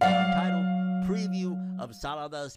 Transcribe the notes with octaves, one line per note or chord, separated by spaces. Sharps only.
F#3 D5 F5